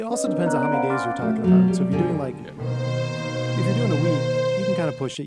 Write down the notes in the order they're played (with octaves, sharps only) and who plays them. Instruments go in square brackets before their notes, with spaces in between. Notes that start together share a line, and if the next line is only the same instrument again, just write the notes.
[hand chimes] C#4 B4 C#5 D#5
C4 D4 A#4
B3 D5 A#5 F#6
C#4 D7
C5 F5 F#5 B5
G#5 C6 D6 F6 A6
[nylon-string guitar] A3 F#4
B2 F#3
G3
B2 D3 G#4
[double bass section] B2 D#3 A#3 [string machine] C5